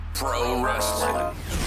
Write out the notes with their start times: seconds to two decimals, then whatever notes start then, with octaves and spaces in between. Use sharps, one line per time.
0.23 A#4 C#5 D#5
0.39 B4 D5
0.63 A3 C5 D#5 G5 G#5
0.77 A3 C4 D#4 E4
1.00 A3 B3 B4 G#5 A5
1.13 D#4 F4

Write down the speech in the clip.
Pro wrestling.